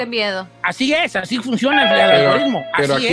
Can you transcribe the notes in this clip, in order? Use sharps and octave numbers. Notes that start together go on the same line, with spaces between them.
G#5
E5
C#5
E5